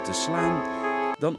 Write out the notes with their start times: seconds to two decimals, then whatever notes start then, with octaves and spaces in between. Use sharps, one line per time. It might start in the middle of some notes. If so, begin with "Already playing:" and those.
Already playing: C4 E4 A4 C#5
0.36 G#4
0.82 G#4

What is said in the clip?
te slaan, dan